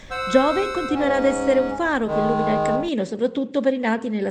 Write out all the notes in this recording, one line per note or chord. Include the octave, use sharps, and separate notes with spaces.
C5 F#5 E6
G#2 C#4
D#3 G#3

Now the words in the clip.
Giove continuerà ad essere un faro che illumina il cammino, soprattutto per i nati nella